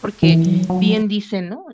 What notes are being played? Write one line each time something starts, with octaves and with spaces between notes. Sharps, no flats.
E3
F#3
F#3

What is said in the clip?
Porque bien dicen, ¿no?